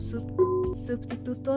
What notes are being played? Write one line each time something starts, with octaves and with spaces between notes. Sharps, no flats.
F#4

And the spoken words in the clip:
sustituto